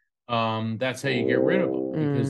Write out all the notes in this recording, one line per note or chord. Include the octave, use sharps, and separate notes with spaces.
C2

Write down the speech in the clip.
um, that's how you get rid of them because